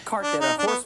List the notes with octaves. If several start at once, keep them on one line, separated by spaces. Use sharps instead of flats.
D4
D#4
D4
B3